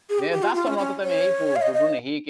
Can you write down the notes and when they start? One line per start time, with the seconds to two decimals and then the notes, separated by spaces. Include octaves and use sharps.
0.09 G#4
0.19 G4
0.31 G4
0.43 F4
0.55 F4
0.67 C#4
0.78 C#4
1.03 C#5
1.56 F5
1.62 D#5
1.74 D#5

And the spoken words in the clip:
Né? Dá sua nota também aí pro, pro Bruno Henrique.